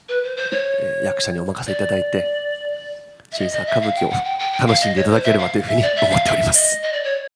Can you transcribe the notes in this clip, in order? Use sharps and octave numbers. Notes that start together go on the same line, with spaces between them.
B4
C5
C5
C#5
D5
E5
D#5
D#5
E5
F5
G5
F#5
G5
G5
G5
F5
D#5
C#5
C5
E5
F5
E5
D5
E5
F5
E5
D#5
D#5
D5
C#5